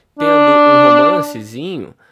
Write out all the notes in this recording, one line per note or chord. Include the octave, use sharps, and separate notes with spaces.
D4